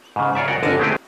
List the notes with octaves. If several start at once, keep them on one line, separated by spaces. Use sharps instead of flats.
G#2 C#3
F4 C#5 D5 E5
F#4 A#4 D5 F#5 G5
G1 D3 A#4 D#5 A5
G#3 A3 C4 E4 G4 G#4